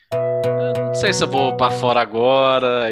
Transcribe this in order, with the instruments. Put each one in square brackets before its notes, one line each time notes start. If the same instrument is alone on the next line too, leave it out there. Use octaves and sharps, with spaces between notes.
[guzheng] B2 [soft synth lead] E5
[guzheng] B2
B2
F#3
[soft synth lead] G5
[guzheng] B2 [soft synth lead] F#5
[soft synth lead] F#5
[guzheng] B2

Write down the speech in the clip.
eu não sei se eu vou para fora agora.